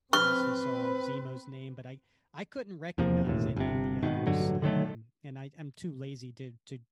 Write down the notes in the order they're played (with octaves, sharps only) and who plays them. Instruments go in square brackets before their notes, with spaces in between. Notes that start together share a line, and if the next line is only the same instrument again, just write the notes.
[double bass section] C4 [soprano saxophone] B4 [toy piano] C#6 [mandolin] F6
[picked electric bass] E2 C3 F3 A#3
E1 D#2 A2
G1 C3
G#1 B2 D#3
A1 G2 D3 F#3
D3 D#3 F#3 A3